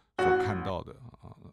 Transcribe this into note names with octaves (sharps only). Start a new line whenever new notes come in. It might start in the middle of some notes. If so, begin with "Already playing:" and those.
A1 F#4